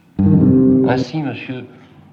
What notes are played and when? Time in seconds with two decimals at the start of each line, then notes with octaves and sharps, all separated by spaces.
0.19 G2
0.26 D#3
0.33 F2
0.41 C3